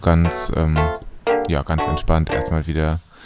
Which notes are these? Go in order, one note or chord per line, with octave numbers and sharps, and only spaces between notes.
B2 F#3 A3
A3 C4 F4
D3 G3 A#3
F#3 A3 D4 F#4
F3 A#3 D4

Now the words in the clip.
ganz, ähm, ja, ganz entspannt erstmal wieder